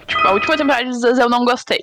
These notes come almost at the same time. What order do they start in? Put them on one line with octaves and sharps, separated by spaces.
G7 B6 D#6 D#7 E6